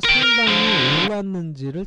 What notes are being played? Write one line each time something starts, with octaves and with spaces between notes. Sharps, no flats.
A#4 G5
A#4
D3 F3